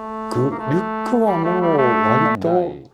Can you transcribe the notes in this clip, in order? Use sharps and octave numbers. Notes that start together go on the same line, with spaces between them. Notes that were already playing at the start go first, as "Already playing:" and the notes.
Already playing: A3
A#3
A3
G3
A3
G3
A3